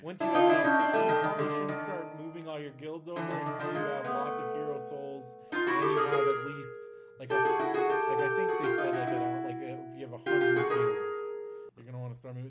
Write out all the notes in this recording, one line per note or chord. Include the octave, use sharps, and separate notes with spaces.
D4 E4
D#4 F4
D4 E4
C#4 D#4
C4 D4
G3 A3
D#3
D#3
D3
D#3
D3 E3
D3
D#3
D#3 F3
G#3 A#3
A3 B3
D#4 F4
E4 F#4
G4 A4
G#4 A#4
G#4 A#4
G4 A4
F#4 G#4
E4 F#4
F#4 G#4
G4 A4
G4 A4
F#4 G#4
F4 G4
D#4 F4
E4 F#4
E4 F#4
F4 G4
F4 G4
F#4 G#4
G#4 A#4